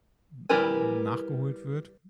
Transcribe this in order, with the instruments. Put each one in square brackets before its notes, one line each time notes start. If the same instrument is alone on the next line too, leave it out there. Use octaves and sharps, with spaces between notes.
[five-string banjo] G3 E4 A#4 B4 G#5